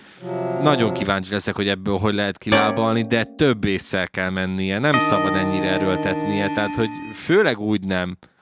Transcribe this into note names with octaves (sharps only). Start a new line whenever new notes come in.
C3 F3 F#3
A3 A#3 C#4 G4 C#5 D5
D#3 D4 D#5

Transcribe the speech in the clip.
Nagyon kíváncsi leszek, hogy ebből hogy lehet kilábalni, de több észsel kell mennie, nem szabad ennyire erőltetnie, tehát hogy főleg úgy nem,